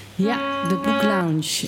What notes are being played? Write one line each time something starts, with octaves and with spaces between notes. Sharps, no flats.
C#4
C#4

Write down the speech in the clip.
Ja, de Boek Lounge.